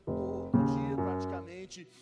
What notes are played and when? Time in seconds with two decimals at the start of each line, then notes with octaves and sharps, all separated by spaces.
0.07 F1
0.54 D#2 C#3
0.98 F#2